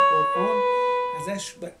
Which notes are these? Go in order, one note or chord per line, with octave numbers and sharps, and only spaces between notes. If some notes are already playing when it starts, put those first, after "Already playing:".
Already playing: C#5
B4